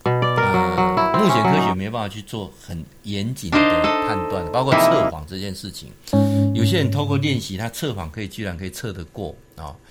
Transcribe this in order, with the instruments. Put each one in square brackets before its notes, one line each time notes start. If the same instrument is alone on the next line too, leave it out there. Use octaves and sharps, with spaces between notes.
[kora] B2
D5
A#4
F#3
F#3
E4
C4
C#4
F#3
D#4
[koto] D4 D#4 A#4 C5 D#5 F5
A4 D#5 A5
C3 E3 F3 A#3 D#4 E4
[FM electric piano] G#2 C#4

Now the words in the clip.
呃，目前科学没办法去做很严谨的判断，包括测谎这件事情。有些人透过练习，他测谎可以居然可以测得过啊，